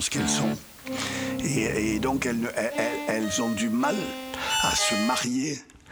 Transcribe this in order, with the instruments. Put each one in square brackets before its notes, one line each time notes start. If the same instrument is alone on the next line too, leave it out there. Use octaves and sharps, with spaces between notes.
[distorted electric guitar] D2
[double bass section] G2 C3 A#3 C4 C#4
C2 G2 C#3 E3 G3 C4
D#3
[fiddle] D4
D#5
C4
A5 F#6
G#4 D#5